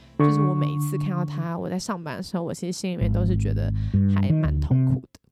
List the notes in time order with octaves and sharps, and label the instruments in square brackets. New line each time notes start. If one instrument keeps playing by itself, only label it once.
[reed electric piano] D3 C#6
[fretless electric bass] G#1
G2
D#3
D2
C3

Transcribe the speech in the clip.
就是我每一次看到他，我在上班的时候，我其实心里面都是觉得还蛮痛苦的。